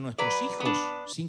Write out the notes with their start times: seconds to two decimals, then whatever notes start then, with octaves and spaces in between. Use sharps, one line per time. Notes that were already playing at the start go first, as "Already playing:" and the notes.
0.18 F#3 B4 D5
0.60 B3 D4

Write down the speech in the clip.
nuestros hijos sin